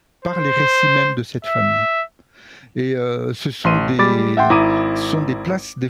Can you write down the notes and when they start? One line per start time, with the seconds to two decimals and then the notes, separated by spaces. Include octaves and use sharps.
0.25 C5
1.45 E5
3.64 A1 C6 D#7
3.99 G3 G#3 B5 D6 A6
4.37 E5 F#5 G5 C6
4.50 G#1 E4 A#5 D6 D#6 D#7